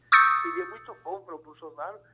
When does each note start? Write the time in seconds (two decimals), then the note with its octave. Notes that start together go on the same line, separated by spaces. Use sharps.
0.12 C#6 D#6 E6 G6 A6 C#7